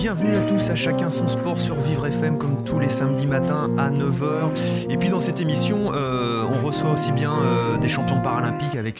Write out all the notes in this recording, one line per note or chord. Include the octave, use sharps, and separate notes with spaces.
A#2 G3 D#4
A#2 G3
C3 G3 C4
A#2 G3 C4
A#2 F3
A#2 G3 A#3
A#2 F3
A#2 G3
A#2 G3 C4
C3 G3
C3 F3 C4
A#2 F3 A#3
C3 F3
C3 D#3 G3 C4
A#2 F3
C3 F3 A#3
C3 G3
A#2 F3 C4
C3 G3
C3 G3
A#2 G3 G4
C3 D#3 G3 F4
A#2 G3
A#2 F3 A#4
C3 D#3 G3
A#2 F3 F4
C3 D#3 G3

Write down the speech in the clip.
Bienvenue à tous, à chacun son sport sur Vivre FM comme tous les samedis matins à 9h. Et puis dans cette émission, euh, on reçoit aussi bien euh, des champions paralympiques avec